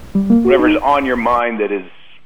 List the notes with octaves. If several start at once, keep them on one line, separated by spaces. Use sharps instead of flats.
G3
A#3
F#4
D#4